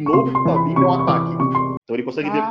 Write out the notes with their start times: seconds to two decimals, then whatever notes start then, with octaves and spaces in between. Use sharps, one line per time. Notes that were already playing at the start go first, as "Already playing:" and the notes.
0.06 C#6
0.13 C3 C6
0.35 C6
0.45 E3
0.56 B5
0.76 C3 C#6
0.99 C#6
1.08 E3 D6
1.40 C3 C#6
1.55 C6